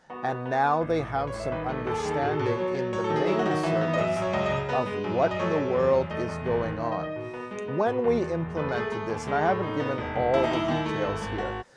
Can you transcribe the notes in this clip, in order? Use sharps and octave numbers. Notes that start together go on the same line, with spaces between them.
B3 F#4
B3
B3
B3
A1
A1
A1 B4
C#5
A1
E5
D#3 B4
A3
D#2 A4
G#4
D#3
A4
B2 G#4
A4
B2
C#5
F#3
F#3
F#3 C#5
A4
D#3
G#4
F#3 E4
F#4
D#3
F#4
E3 E5
B3
D#5
F#2 E5
F#2
C#5
C#2 D#5
C#3 D#5
B3 B4
G#3
F#2
F#2
D#5
A3 C#5
F#2
E2
E2
A3 D#5
E2
G#1
D#3
D#3 E5
D#5
D#3
D#5
B2
B3
G#3
B3
B2 B4
E2
E2
F#1
A3 B4
G#4
A3
G#4
A3
D#2
G#3
A2
A2 D#4
B3
E1
E1
D#2 E4
D#4
D#2 E4
D#3
A3
G#1
G#1
F#4